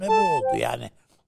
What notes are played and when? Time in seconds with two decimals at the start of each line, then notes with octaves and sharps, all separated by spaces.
0.08 A4 A5
0.41 C5 G5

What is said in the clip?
ne bu oldu yani.